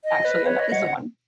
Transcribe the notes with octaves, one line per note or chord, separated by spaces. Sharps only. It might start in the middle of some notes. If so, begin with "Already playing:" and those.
D#5
B4
C#5
D#5
F#5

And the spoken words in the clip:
actually end up with Mhm. someone.